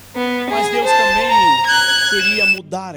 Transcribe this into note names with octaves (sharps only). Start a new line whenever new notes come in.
B3
G#4
C5 A5
A#5
F#6 G#6
E7